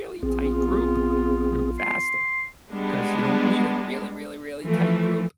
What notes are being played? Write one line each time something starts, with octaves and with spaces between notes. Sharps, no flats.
A#1 B3 C4 F4 G#4
C6
G3 G#3 B3 D4
E3 F3 A3